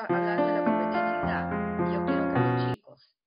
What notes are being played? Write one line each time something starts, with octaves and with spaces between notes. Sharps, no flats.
F3
D4
A3
F4
F2
G#3
F3
C#4
B2